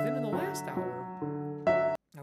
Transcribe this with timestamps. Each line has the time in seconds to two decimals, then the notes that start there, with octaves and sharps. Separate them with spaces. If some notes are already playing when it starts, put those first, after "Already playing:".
Already playing: D3 E5
0.33 F#3
0.77 F#3
1.22 D3
1.67 F#3 E5